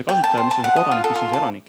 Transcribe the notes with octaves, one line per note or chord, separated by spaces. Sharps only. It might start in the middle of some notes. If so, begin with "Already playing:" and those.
G5
A5
C5
A5
F#5
D#5
F4
A4
F4
A5